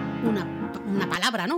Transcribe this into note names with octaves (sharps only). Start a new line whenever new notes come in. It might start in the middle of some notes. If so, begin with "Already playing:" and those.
Already playing: F2 C#3 E3 G#3
F2 C#3 E3 G#3
C#2 C#3 F3 A#3
C#3 F3 A#3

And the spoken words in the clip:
una, una palabra, ¿no?